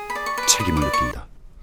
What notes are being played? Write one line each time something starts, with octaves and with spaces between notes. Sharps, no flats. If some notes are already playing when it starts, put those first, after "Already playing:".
Already playing: G#4
B5
D5
C#6
B4
D6
B4 D#6
D6
D5
C#6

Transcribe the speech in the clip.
책임을 느낀다.